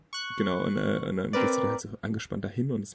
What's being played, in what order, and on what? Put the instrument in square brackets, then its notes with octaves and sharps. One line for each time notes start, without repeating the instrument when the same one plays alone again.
[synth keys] C#6 F#6
C4 A#4 B4 D5